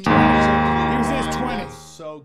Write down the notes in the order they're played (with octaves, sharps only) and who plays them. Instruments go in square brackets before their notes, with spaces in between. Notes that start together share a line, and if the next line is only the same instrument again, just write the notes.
[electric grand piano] D#2 G#2